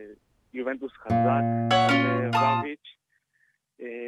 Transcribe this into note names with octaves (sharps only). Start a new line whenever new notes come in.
A#2
C#5 E5 F#5
C#4 F4
F4 A5 D#6